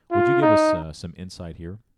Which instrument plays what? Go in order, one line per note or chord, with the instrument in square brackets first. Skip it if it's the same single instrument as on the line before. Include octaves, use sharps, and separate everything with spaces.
[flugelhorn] F4
D#4